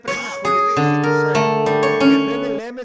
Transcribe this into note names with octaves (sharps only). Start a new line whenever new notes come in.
C#5
G#4
D3
A#4
A3
G3
C#5
C#4